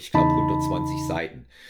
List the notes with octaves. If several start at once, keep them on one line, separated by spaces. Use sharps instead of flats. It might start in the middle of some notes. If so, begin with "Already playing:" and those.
E2 C#3 D#4 A5 B5